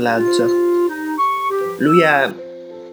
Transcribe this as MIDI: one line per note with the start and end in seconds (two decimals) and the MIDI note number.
0.15 0.87 65
0.88 1.14 63
1.18 1.49 85
1.51 1.74 67
1.88 2.16 88